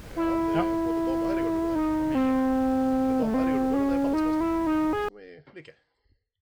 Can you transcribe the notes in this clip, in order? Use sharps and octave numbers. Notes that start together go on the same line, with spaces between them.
E4
D#4
C4
A3
C4
C#4
D#4
E4
D#4
G#4